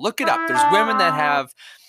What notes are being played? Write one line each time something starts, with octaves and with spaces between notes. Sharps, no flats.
E4
D4
C4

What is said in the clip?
Look it up. There's women that have,